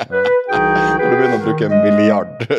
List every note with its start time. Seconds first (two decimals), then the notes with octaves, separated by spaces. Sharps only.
0.12 B4
0.49 C2 E3 D#4 F#4 G#4 G5
0.98 F#4 G#4 B4 G5
1.38 D#3
1.70 G#3 D#5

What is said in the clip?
Ja. Når du begynner å bruke en milliard,